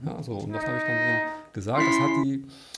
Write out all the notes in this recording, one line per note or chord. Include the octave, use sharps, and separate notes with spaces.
D#4
C#4 E4 C6 B6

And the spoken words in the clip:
Ja, so, und das habe ich dann denen gesagt. Das hat die